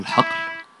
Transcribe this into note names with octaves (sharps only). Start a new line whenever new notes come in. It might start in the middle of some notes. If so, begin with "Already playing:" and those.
E4